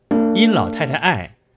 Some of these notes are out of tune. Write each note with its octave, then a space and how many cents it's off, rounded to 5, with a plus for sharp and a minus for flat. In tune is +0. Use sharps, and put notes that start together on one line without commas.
A#3 -45 D4 +0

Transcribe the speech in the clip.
因老太太爱，